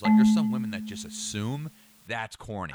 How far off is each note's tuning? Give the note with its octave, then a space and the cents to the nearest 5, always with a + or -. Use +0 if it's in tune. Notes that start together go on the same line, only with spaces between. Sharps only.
A3 -40